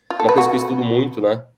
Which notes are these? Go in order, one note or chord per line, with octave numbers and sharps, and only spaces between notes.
F4
A4
B4
F#4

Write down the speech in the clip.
uma coisa que eu estudo muito, né?